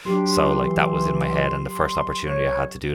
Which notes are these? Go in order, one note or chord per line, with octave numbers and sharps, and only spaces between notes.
F#3 D4 G4 C6
E3
C#5